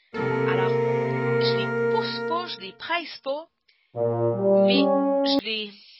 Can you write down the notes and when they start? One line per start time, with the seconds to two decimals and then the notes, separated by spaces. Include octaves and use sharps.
0.14 C3 A#3 A4 A#4
3.95 A#2
4.34 G3
4.74 C#4